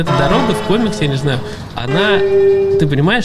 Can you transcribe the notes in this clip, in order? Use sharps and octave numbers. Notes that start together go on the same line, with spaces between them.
E3 E4
E3 G#3
G3 G4